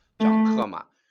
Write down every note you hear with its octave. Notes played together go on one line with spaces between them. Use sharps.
A3